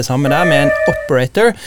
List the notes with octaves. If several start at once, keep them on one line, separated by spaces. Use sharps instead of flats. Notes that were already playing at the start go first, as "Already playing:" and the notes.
D5 D#5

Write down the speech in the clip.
det samme der. Med en operator